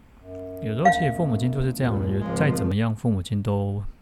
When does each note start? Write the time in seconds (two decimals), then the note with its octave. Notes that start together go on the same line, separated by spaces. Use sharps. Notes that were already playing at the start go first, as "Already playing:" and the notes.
0.20 F#2
0.85 D2 B2 F5
1.79 F1 A#1 D#2 A#2 F4
2.21 G#1 C#2 F3 G#3